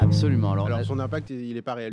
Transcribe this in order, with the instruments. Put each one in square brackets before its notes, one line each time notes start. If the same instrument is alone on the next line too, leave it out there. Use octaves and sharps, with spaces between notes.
[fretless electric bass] G#2 D#3 F3